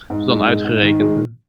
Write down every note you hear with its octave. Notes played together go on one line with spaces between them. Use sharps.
G#2
G#3
G#2
G#2
D#3
G#3